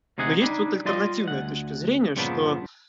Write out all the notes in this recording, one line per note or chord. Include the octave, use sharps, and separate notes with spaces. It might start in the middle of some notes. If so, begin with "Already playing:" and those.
D2 C3 D#4 G#4 F#5
G3 D4 D#4
G3 F4 D5 D#5 C6
D2 F#5
G2 A#2 C#3 F3 B3 D4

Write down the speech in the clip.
Но есть вот альтернативная точка зрения, что